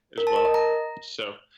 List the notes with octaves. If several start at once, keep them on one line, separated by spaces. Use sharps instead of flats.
A#4
A5
A#4
D#5
A#5